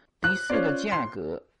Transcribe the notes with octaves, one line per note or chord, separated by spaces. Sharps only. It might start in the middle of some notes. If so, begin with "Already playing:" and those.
F#6
C#4 F4 C5 D5
C6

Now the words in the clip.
的士的价格